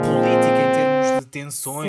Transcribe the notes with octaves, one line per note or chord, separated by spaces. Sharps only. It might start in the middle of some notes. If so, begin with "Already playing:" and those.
Already playing: A#2 F3 G#3
C4